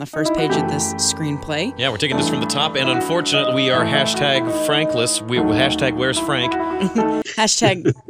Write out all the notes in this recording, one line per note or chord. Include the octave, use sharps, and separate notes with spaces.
D#4
E4
F#4
F#2 E3 A3 G4
G2 E3 A3
E4
F#4
D#5
A2 E3 A3 E5
E5
F#4
E4
D#4
D#4
D#2 D#3 F#3 A3
E4
E4
F#4
E4
F#4
D#3 A3 A4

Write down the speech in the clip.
the first page of this screenplay. Yeah, we're taking this from the top, and unfortunately, we are hashtag Frankless. We hashtag Where's Frank? Hashtag.